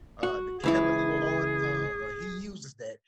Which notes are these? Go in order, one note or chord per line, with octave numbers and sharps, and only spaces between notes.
F#4
C#2 E3 E4 G#4